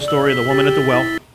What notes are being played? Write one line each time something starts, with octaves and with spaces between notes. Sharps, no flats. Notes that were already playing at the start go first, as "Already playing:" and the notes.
Already playing: D5
E6
B6 G7
G4 A6
G7
E4 A6